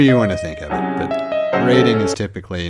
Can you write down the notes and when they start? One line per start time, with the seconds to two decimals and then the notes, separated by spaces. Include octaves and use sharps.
0.08 D#5
0.70 C2 C3 F#3 C#4 G#4
1.11 E5
1.32 D#5
1.52 C#3 F#3 C#4 C5
1.73 A4
1.94 C#4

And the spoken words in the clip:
you want to think of it, but raiding is typically